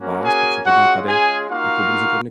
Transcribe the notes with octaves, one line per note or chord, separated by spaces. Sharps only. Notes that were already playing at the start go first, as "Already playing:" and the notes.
Already playing: A#3 C#4 F#4
G#4 G#5
G#3 C#4 F4 F#4 F#5
G#4 G#5
A#3 D#4 F4 F#4 F5